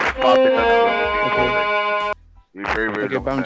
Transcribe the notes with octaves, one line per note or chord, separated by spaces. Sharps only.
C4
A#3
G#3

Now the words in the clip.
far better than we have been doing okay. for like a very, very okay, long Bamji.